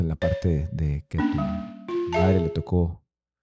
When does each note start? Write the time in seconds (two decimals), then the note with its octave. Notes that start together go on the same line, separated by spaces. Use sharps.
0.22 C#5
1.18 A#3 C#4 D4
1.38 G3
1.88 F4
2.13 G#4 E5 A5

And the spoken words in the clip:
en la parte de que a tu madre le tocó